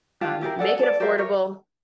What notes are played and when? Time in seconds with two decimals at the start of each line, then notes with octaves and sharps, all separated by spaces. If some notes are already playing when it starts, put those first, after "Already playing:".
0.21 F4 G4 F5 A5
0.41 E4 G4 G#4 A#4
0.59 G#4 A4 D5 F#5
0.79 A4 D5
1.00 G4 A#4 C5 E5
1.18 A#4 C#5